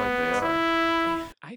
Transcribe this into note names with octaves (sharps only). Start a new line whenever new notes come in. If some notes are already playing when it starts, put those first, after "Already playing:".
Already playing: B3
E4